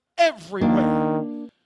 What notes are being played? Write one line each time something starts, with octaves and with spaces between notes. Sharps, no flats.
D#3 A#3 D4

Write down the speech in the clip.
everywhere.